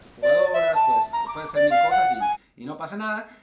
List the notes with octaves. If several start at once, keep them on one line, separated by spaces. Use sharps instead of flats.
D5
E5
A5
A#5
D6
D5
F5
F#5
G#5